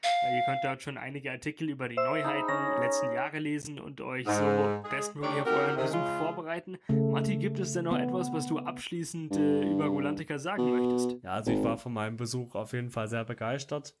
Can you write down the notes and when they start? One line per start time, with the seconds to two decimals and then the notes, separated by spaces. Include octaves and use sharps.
0.04 F5
1.97 C5 E5 E6
2.24 D#4 G#4 B5
2.48 C#4 A#6
4.26 G#2
4.84 G#3 G#4
5.22 D#3 A3 D4 G4 C#5 D5
5.45 C4 D#4 F#4 G4 A#4
5.76 C3 D#3
5.91 C#3 G#3 F4
6.89 C#3 A3
7.91 B3
9.31 G2
10.58 B2
11.46 G#1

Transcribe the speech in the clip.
ihr könnt dort schon einige Artikel über die Neuheiten letzten Jahre lesen und euch so bestmöglich auf euren Besuch vorbereiten. Matti, gibt es denn noch etwas, was du abschließend äh, über Rolantica sagen möchtest? Ja, also ich war von meinem Besuch auf jeden Fall sehr begeistert